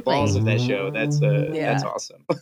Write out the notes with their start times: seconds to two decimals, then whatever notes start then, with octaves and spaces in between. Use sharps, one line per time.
0.20 G#2
0.30 G2
0.39 A2
0.48 A#2
0.58 B2
0.68 C3
0.79 C#3
0.89 D3
1.48 D#3
1.58 D3
1.68 C#3